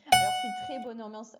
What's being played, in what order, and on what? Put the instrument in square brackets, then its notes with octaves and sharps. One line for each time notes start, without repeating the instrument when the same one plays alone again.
[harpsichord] F#5